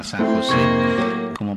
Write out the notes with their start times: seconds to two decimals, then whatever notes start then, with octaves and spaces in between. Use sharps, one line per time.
0.19 A3 C4 E4
0.49 F2 G#2 C3 A#3 C#6 G#6
0.97 A2 F#3 G4